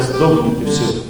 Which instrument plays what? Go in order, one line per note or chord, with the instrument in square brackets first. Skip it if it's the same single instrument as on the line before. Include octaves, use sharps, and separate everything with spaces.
[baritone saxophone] G4
[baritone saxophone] D#2 [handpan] A#3 C4 D4
[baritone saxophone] D3 [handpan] G3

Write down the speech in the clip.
сдохнет и все.